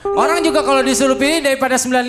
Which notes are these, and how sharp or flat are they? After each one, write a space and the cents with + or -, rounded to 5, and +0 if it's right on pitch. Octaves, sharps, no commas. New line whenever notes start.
G4 +35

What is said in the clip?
Orang juga kalau disuruh pilih daripada 95